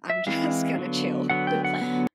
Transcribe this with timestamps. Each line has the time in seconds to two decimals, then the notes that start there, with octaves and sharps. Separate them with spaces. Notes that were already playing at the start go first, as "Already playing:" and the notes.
0.10 E5
0.27 E3 G#3 C4 E4 F5
0.78 D3 F#3 B3
1.30 D3 F#3 B3 F#5
1.47 G5
1.65 F#5
1.81 D3 F#3 B3